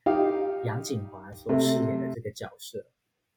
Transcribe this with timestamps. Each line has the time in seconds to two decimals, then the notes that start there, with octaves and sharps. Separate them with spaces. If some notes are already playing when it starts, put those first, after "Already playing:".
0.06 D#4 G4 F5
1.49 C3 A3